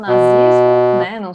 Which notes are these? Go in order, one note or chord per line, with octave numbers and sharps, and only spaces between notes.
B2